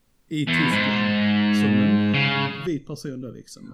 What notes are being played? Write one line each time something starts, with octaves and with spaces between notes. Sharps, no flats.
E2
G#2
C#3